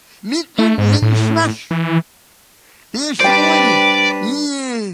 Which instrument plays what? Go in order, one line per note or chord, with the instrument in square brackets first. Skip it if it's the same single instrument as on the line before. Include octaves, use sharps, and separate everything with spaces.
[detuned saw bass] A3
G#2
A2
E3
[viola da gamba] G3 D4 B4 [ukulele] C5 G5 [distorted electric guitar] D5